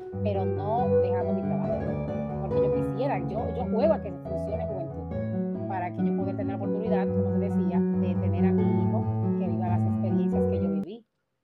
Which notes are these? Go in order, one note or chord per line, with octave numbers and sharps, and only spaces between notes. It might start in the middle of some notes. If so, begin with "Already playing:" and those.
Already playing: F#4
G2
G2 G4
D3
G2 B4
G2
G3 E5
D3
D2 E5
D5
C#5
D2 D5
D2 D5
D2
C#3 B4
C#3
D2
D2
E2 C#5
G3
E2 C#5
C#3
E2 E5
E2 D5
E5
C#3
E2
A2 C#5
F#3
A2 E4
A2
F#3 D4
A2 C#4
A2 C#4
F#3 B4
F#3 B4
G2
F#3
F#3
F#3
G2
G2
F#3
A2 A4
A2
A2
F#3
A2
A2
A2
F#3
F#2 B4
G3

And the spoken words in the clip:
pero no dejando mi trabajo. Porque yo quisiera, yo, yo juego a que funcione Juventud, para que yo pueda tener la oportunidad, como te decía, de tener a mi hijo que viva las experiencias que yo viví,